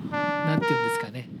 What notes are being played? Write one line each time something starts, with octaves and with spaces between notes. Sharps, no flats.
D4
A#4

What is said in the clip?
なんて言うんですかね。